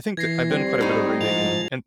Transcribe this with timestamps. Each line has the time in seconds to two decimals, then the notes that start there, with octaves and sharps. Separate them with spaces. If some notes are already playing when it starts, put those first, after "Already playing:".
0.17 E3 G#6 A#6 C7
0.50 G3 C4
0.81 A2 D#4
1.21 G#2 F3 A6 F7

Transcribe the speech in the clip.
think that I've done quite a bit of reading and, and